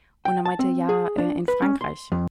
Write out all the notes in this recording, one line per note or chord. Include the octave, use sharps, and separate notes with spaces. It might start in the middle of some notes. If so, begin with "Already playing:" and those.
G5
A5
C4
G#4
D4
B4
C#4
C6
F2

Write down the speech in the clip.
Und er meinte, ja, äh, in Frankreich.